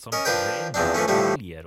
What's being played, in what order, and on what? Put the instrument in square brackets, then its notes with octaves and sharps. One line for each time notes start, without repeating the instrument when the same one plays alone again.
[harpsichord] C#4 A#4 D#5
F3 D4 A#4 B4 G5
E2 F3 C4 D4
E3 F3 A3 C#4
A2 D3 F3 G3 A3